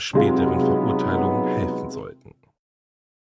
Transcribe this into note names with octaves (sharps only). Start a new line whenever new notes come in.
C3 F#3 G#3 B3 D#4 F4